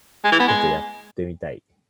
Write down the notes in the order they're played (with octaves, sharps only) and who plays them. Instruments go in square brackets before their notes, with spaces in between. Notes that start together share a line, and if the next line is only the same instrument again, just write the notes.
[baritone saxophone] G#3
E3
B3
G#3